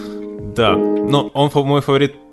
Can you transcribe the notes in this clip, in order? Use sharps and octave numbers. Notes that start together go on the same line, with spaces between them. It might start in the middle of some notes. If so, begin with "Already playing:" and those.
Already playing: G#3 D#4
G#3 D#4 G#4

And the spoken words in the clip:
Да, но он мой фаворит,